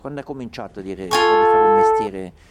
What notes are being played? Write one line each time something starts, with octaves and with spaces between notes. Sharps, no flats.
F4 A4 G#5 C#6